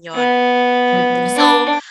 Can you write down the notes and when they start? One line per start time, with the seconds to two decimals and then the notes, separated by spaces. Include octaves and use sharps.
0.15 B3
1.36 D4